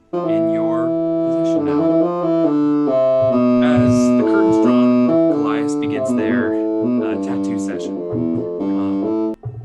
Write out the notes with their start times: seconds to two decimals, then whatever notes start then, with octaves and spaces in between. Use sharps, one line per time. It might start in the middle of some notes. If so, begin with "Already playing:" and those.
0.13 F3
0.24 E3
1.56 D3
1.67 D3
1.79 E3
1.89 E3
2.01 F3
2.22 E3
2.44 D3
2.87 C3
3.32 B2
4.20 A2
4.64 B2
5.08 E3
5.30 D3
5.96 C3
6.07 B2
6.18 A2
6.28 B2
6.40 A2
6.84 B2
6.98 A2
7.12 G2
7.28 G2
7.72 F2
7.84 G2
7.96 F2
8.15 E2
8.38 F2
8.60 G2
9.03 A2